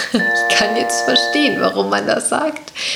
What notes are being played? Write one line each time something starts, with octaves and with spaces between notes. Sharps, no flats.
A#2 A6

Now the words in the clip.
ich kann jetzt verstehen, warum man das sagt.